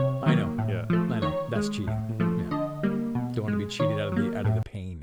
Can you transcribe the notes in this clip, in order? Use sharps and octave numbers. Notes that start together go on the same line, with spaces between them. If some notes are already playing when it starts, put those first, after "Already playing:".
Already playing: C3 C#5
D#3 F#3 A#3
A2
F3 A3
D#3 C#5
G#3
A2
F3 A3
D3 D#5
G3 A#3
B2
G#3
D#3 C#5
F#3 A#3
A2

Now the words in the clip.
I know. Yeah. I know. That's cheating. Mm-hmm. Yeah. Don't want to be cheated out of the out of the pain,